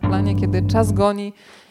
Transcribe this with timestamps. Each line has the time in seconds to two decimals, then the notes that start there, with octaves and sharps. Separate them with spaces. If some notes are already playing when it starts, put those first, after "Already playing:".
0.03 A1 G2 D4